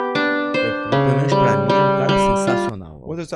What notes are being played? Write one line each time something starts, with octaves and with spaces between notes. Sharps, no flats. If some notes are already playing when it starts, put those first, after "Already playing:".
Already playing: B3 G4
D4
C5
C#3
G3
G3
G3
F4